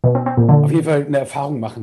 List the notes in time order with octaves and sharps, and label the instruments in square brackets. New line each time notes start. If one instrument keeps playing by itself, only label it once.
[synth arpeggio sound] B2
C4
C4
A#2
D3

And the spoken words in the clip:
auf jeden Fall eine Erfahrung machen.